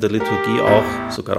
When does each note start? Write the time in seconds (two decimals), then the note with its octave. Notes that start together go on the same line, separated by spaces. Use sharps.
0.20 G4 A#4
0.67 A1 E2 E4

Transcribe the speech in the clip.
der Liturgie auch, sogar